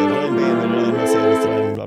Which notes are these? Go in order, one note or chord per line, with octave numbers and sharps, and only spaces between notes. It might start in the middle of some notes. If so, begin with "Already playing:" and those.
Already playing: G3 D4 A4
E3 G3 A#3 F4
C4 E4 A4